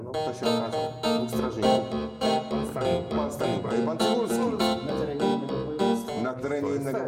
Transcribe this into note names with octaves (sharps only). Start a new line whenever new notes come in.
D#3
A#3 D#4 A4
D#3
A#3 D#4 A4
D2
C3 D#3 A3 C4
D2
C3 D#3 A3 C4
D2
C3 F3
D2
C3 F3
A#2
A3 C4 F4 A4
A#2
A3 C4 F4 A4
C2
A#2 G3
C2
A#2 G3
D3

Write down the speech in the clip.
No kto się okazał? Dwóch strażników. Pan Staniucha. Pan Staniucha i pan Cybulski. Na terenie innego województwa. Na terenie innego też.